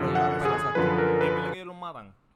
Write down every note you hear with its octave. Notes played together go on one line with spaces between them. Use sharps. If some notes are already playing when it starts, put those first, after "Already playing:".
Already playing: F#2 D3 F3
F#5
G#4
F#2 D3 F3 B4
A#4
B4